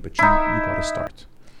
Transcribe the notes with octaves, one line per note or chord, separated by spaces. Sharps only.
D#4 E4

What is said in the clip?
But you you got to start.